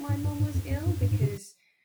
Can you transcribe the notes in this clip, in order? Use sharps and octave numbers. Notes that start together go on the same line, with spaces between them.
G#2
G2
G#2
F2
F2
G2
G2
G#2
C3